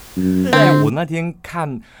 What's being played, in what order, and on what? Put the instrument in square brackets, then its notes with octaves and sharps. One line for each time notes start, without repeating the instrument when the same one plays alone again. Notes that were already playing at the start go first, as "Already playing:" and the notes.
[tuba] F#2
[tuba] D3 [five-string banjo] C4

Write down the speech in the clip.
对不对？欸，我那天看